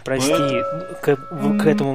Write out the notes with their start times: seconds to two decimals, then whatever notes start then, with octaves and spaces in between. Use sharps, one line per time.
0.31 C#5 E6
1.37 G#3